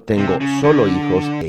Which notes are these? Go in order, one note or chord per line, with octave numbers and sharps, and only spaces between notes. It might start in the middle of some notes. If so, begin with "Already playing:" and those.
C3
C#3
D3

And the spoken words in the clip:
tengo solo hijos e